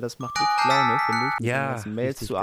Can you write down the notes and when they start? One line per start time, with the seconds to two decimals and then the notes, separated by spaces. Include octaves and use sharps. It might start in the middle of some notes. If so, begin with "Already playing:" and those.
0.21 D6
0.36 G#5 D#6 F#6 A#6 D7
0.58 A5 A#5 D6 F6 G6 C7
0.70 E6 F6 A6 B6 C#7
0.99 B6
1.13 F#6 C#7